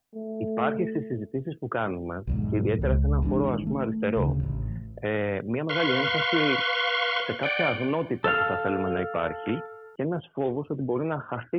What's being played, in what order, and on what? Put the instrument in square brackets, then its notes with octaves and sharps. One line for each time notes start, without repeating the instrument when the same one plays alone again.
[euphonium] A3
[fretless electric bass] B1 E2 G#2
C#2
G#1 G#2 E3 D4
A3
D2 C#3
A1
[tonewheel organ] B4 F5 C6 C#6
D5 F#5 G5
[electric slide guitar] A4 F5